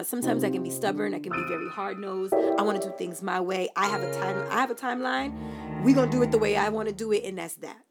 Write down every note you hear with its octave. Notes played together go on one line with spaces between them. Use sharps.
C3 C4 D#4 F4
D3
D#6 E6 F#6 A6 D7 D#7
E4 G4 A#4 C#5 D5 E5
C#3 F4 A#4 F6
D2 D#3